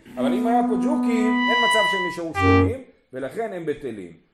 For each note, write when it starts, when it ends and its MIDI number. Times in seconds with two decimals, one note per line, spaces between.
0.12 1.63 59
1.20 2.17 83
2.36 2.66 42
2.36 2.61 67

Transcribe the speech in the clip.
אבל אם היה פה ג'וקים, אין מצב שהם נשארו שלמים, ולכן הם בטלים.